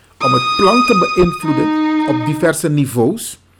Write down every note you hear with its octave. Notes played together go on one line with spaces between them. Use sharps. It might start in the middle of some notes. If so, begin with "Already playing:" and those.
D#6
D#4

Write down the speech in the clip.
om het plan te beïnvloeden op diverse niveaus.